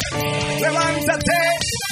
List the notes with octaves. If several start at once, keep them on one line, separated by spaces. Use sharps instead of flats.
D3 D4 D6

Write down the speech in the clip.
Levántate,